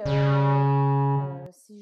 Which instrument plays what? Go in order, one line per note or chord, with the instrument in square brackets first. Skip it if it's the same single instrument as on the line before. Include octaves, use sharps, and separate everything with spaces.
[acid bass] C#3